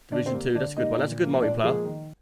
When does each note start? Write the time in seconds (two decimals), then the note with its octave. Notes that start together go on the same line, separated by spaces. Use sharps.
0.11 D3 D4 D5
0.26 C4 C5
0.34 G3 A#3
0.55 D3 D4 D5
0.77 G3 A#3 D#4 D#5
0.98 A#2
1.20 F3 A#3
1.42 A#2 D4 D5
1.64 F3 G#3 A#3 G#4
1.85 D#3